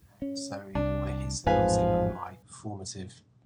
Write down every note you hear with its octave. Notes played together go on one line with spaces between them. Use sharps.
C#4
C2 D4
A1 F2 G#2 F3 B4 F5 G#5